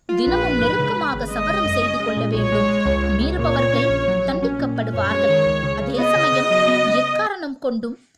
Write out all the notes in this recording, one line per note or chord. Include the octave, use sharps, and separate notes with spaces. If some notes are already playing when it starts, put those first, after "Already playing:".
F4
A#1 B4
A#1
G#2
C#3
C#3
G#1
G#3 D#5
C#3
F#2
C#4
G#3
A#2
B1 C#5
G#3
G#3
C#2
C#2
C#2
A#2 C#5
A#2
C#4
A#1
F#3
A#1
C#4
A#2
C#4
F#2 C#5
G#3
D#3
C#2
C#3
C#3
B3 D#5
C#3
C#3
F#3
B3
B3